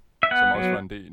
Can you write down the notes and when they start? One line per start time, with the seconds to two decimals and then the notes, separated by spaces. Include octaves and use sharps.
0.23 E5
0.31 B3 F#5
0.55 F#3